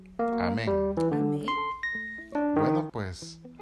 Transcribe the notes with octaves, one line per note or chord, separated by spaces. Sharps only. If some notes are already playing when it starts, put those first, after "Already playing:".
A#3
G3
E3
D3
C6
A#6
D4
D#3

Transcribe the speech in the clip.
Amén. Amén. Bueno, pues